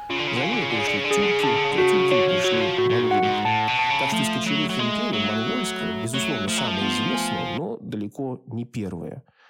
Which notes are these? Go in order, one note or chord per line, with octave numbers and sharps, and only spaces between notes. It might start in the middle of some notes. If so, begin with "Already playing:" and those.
Already playing: G#5
C#3 F4
D3
C#3
D3
C#3 G#5
D3
C#3
D3
C#3 G#4
D3
C#3
D3
C#3 G#4
D3
C#3
D3
C#3 A5
D3
C#3
D3
C#3 F#4
D3 C#5
F3
F#3 F#4
D3
F3
A2 F#4
A2
G#2
F#5
G#2
A2 A5
B2
A5
C#3
F3 A3
F#3 A3
F#3
G#3 A3
F#3 A3
A3
A3
F#3 A3
F3 A3
F#3
F3
B3
G#5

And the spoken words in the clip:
за ними пришли тюрки, за тюрками пришли монголы. Так что из кочевых империй монгольская, безусловно, самая известная, но далеко не первая.